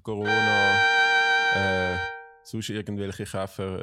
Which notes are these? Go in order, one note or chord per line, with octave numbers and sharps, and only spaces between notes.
A#4 G5